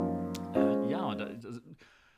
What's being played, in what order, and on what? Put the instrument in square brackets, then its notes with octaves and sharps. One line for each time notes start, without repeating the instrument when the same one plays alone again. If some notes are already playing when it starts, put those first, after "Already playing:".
Already playing: [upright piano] F#2 F3 A#3 D#4
G#3 C#4 F4 C5 D#5